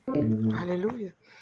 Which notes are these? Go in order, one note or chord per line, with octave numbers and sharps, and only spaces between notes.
C4
D3
A2